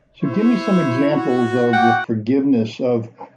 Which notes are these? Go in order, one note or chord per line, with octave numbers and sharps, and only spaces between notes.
E4 C5 C#5 E5
F#4
A#3 F#5 G5